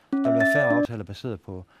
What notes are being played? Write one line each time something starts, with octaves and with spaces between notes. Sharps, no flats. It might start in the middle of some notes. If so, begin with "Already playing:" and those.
C#4
E5
A6
D5
D4